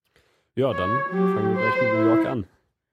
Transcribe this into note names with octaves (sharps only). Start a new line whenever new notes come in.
C#5
F#3 G4
C5
E4